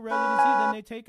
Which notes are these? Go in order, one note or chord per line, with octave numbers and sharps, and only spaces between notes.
C#4 B4
G#5